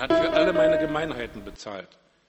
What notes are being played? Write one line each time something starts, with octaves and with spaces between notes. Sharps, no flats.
E4
D#4
D#4